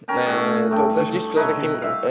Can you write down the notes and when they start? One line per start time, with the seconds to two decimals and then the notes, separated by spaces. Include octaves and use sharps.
0.08 C#4 A#4 G5 A#5
0.26 A2 F#4 G#4
0.71 G2 A3 G5
1.36 D#4 B4 C#5 E5
1.82 E5 F5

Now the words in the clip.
E, to też Jesteśmy gdzieś tutaj rapem.